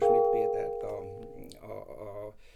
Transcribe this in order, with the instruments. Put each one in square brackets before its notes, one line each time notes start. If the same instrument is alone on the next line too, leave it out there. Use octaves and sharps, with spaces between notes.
[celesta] G#4 A#4 F5 G5